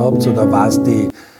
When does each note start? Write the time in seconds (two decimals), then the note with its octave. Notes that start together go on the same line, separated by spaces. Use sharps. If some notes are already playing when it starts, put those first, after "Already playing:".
Already playing: A3
0.12 B2
0.41 C#4
0.71 C#4